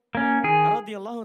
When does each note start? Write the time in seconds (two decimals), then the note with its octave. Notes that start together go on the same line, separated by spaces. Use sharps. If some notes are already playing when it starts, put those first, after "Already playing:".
0.15 A#3 C#4
0.44 D#3 G#4